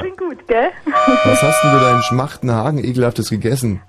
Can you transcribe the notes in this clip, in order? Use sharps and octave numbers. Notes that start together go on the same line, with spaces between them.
D#5 F#5 D6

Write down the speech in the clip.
Klingt gut, gell? Was hast denn du da in Schmachtenhagen ekelhaftes gegessen?